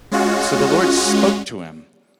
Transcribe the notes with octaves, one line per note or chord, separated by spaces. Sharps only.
G#3 C#4 F4 F#4